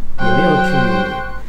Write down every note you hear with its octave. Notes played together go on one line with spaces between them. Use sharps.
F#3 C5 G5 C6 C#6 F#6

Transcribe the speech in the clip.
也没有去